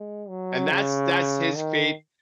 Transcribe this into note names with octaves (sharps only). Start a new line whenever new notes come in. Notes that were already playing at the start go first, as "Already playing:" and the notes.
Already playing: G#3
F#3
C#3
D#3